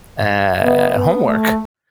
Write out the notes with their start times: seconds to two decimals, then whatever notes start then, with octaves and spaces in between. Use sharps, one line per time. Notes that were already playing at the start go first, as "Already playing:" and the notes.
0.62 B3
0.93 B3
1.23 A3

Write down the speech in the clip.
uh, homework